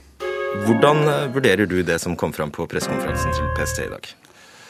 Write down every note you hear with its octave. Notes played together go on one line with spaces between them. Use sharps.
F#4 G#4 C#5 D#6
F3 G#3 C#4 E4 F5 A5
F6
G3 C4 F4
F1 D#2 A#2 C5 C#5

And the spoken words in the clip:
Hvordan eh, vurderer du det som kom fram på pressekonferansen til PST i dag?